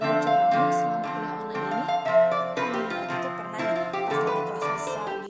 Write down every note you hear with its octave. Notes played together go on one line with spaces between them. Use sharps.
D3 F3 C4 E5
F5
D3 F3 C4
D3 F3 C4
D3 F3 C4 G5
F5
F5
C3 F3 C4 E5
D5
C3 F3 C4 B4
G4
F4
C3 F3 C4
C3 F3 C4 E4
F4
G4
E2 D3 F3 A4
B4
E2 D3 F3 D5
C5
G4